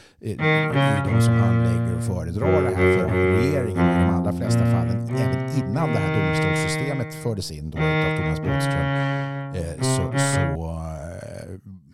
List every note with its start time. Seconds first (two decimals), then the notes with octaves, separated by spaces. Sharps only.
0.40 D#3
0.73 C#3
1.07 A#2
2.41 F#2
2.75 F#2
3.08 F#2
3.75 F2
4.42 A#2
5.09 C3
5.76 D#3
7.77 D#3
8.44 C#3
9.79 C3
10.13 C#3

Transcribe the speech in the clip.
Eh, det är ju de som handlägger och föredrar det här för regeringen och i de allra flesta fallen även innan det här domstolssystemet fördes in då utav Thomas Bodström eh, så, så eh,